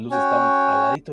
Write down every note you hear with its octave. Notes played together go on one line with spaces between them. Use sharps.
C#4 F#4 C#5 G5